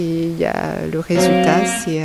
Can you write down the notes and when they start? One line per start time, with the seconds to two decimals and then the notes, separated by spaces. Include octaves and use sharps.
1.15 F#3 A#3 C4 F5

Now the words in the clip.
y a, le résultat, c'est